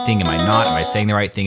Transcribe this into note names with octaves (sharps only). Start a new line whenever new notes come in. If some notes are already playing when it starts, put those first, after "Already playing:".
Already playing: B3
E4
D#4
C#4
B3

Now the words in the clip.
thing? Am I not? Am I saying the right thing?